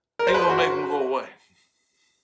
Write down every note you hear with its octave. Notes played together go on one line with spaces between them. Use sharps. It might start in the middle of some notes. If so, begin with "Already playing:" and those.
A#4
C5
B4
C6
F#4